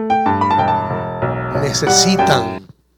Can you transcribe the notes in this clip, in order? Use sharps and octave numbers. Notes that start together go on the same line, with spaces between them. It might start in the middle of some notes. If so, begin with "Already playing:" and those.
Already playing: A3
G5
G2 A5
B5
A5
E1 G5
A5
E1
B1
B1
G3 F#5
F#2 G5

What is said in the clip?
necesitan